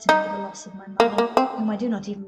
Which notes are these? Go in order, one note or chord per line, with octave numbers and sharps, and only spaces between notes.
D#4
A#3
A#3
C4